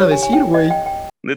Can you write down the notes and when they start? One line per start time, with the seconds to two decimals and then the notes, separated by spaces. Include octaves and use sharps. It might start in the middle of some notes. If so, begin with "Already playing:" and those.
Already playing: D#4 G4 C#5
0.11 G#5
0.23 G#5
0.33 G5
0.54 D#5
0.70 G5
0.86 G5